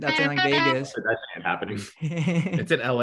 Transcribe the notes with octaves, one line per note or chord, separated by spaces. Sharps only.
D#4
C#4
F#4
D#4
E4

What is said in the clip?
That's in like Vegas. But that happening. It's in LA.